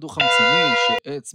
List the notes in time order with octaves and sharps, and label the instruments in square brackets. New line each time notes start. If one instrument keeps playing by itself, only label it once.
[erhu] B4 [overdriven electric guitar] F5